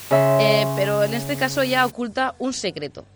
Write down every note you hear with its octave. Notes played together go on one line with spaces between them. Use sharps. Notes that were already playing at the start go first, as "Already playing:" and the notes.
C#3 E5 C6